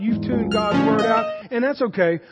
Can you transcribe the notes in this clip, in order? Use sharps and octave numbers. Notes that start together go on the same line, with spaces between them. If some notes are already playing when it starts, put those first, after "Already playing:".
E2 G#2
C#2 F#2
F6
A1 A#2 D3 F3 C#4
A#3 D#5 F5
E7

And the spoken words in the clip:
You've tuned God's Word out and that's okay.